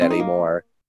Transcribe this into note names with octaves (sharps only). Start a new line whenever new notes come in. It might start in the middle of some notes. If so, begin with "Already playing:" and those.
C4
D#4
A#3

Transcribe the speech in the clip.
anymore.